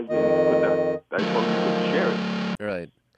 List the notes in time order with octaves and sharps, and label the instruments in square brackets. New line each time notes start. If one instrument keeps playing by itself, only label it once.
[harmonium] F2 D#3 D#5
[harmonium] D#3 F3 [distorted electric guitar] F#3 A3